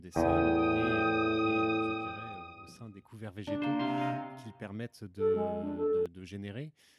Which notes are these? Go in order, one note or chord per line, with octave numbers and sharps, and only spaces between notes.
E2 A2 G5 D#6
D4
A#3 C5
C3 F5 C6
D#5 F5
A4
G#3
D4
A4